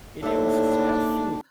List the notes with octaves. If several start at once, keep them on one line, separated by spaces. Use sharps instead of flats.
D#2 A2 D4 A4 C5 E5